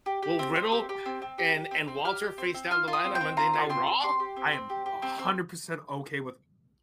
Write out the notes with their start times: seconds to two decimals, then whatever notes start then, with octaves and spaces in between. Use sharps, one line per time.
0.06 G4
0.22 G4
0.39 C4
0.56 C4
0.72 G4
0.89 G4
1.06 C4
1.22 C4
1.38 G4
1.55 G4
1.71 C4
1.88 C4
2.04 G4 F6
2.21 G4
2.38 C4
2.54 C4
2.71 F4 F6
2.88 F4
2.93 D#6
3.04 C4
3.15 G5
3.21 C4
3.37 F4 A#5
3.53 F4
3.69 C4 C6
3.87 C4
4.03 G4 C6
4.20 G4
4.36 C4
4.53 C4
4.70 G4
4.86 G4
5.02 C4
5.19 C4